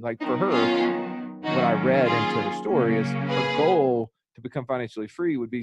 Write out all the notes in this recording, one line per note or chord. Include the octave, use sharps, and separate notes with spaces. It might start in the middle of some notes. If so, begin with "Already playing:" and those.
D#3 F#3 B3 D#4
C#4 F4
D#3 F#3 A#3 C#4 D#4 F#4
F4 G#4
C#3 F#3 A#3 C#4
G#4 B4